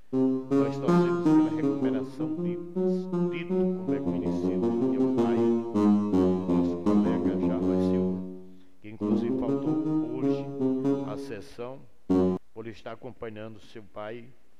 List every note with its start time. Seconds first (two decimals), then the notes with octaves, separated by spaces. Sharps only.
0.13 C3
0.51 C#3
0.88 F3
1.25 D#3
1.62 C#3
1.82 C3
2.19 D#3
2.37 F3
2.76 F#3
3.12 F3
3.50 F#3
3.87 C#3
4.05 F2
4.25 F2
4.43 F#2
4.62 A#2
4.81 C3
4.99 C3
5.17 A#2
5.36 A#2
5.74 G#2
6.12 F#2
6.48 F2
6.86 G#2
7.05 F2
7.24 F#2
7.42 F2
7.61 F#2
9.01 G#2
9.10 A#2
9.29 C3
9.48 C#3
9.66 D#3
9.85 D#3
10.22 C#3
10.60 C3
10.84 C#3
12.09 F#2